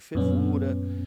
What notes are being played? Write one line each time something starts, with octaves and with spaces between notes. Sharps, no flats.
F#2 A#2 B3 C#4